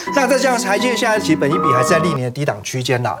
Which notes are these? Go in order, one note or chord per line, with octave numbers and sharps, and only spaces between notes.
F#3 B5 B6
B3
G#3 B5 B6
F#2
D#3 D#6
C#6
D#5 D#6
G#1